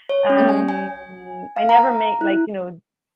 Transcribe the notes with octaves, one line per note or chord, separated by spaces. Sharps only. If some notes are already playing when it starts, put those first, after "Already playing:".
C#5
C#4
G#5
G#5
F5
A#5
E4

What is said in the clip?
Um, mm-hmm. I never make like you know